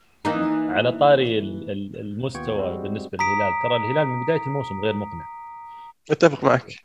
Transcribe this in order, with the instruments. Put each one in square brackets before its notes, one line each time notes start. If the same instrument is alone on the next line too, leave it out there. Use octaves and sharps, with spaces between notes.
[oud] E3 A#3 D#4
[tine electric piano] D#2 B3 F4 G5 C#6 G#6
G3 G#3 C4 F#4
[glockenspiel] A#5 D#6 B6 D7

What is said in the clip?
على طاري المستوى بالنسبة للهلال. ترى الهلال من بداية الموسم غير مقنع. أتفق معك.